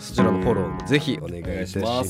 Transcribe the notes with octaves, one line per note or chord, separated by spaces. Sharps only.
F#2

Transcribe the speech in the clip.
そちらのフォローもぜひお願いします。